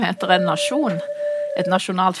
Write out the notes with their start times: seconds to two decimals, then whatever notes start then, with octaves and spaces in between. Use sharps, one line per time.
0.18 D5
1.05 D5
1.48 C#5